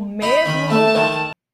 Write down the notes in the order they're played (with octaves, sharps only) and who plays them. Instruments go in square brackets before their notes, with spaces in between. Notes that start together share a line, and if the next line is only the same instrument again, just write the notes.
[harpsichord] D#4 [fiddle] B5
[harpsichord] D#3
[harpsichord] A3 [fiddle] A5
[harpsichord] D#3